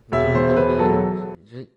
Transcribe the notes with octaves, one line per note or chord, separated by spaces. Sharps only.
E1 E5
E2 C5
E1 B4
F#3 A4